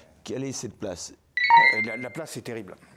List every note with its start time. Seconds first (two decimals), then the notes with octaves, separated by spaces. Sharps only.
1.37 B6
1.44 C#7
1.50 A#5
1.57 B6
1.63 C7